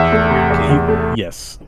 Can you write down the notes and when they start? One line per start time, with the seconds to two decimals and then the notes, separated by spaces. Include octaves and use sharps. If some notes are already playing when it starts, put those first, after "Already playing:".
Already playing: E2 E5
0.12 A3
0.30 C3
0.50 E2
0.70 E2
0.88 A3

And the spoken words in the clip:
The weird key. he yes.